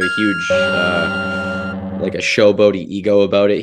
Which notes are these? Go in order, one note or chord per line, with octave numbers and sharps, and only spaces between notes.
F6 G#6
F#2 G3 C#5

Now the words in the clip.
a huge uh like a showboaty ego about it.